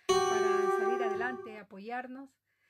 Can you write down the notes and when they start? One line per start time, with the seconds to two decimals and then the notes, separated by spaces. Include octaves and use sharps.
0.09 F#4 G4